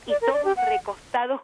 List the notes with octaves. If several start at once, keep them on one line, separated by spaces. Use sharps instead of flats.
D5
A#4
D5
G4
F#5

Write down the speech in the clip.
y todos recostados